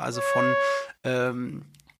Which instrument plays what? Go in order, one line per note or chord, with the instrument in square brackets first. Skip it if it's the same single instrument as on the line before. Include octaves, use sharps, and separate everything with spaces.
[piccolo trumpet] C#5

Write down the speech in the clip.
Also von ähm,